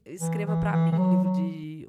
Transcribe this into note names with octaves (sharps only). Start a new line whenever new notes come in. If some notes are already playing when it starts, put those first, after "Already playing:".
E3
E3
E3
E3
F#3
F#3